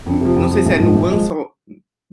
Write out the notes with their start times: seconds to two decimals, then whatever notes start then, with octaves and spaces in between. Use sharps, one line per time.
0.06 F2
0.21 C3 F3
0.36 F2
0.51 C3 F3
0.66 A#1
0.79 G#2 F3 G#3
0.95 A#1
1.11 F3 G#3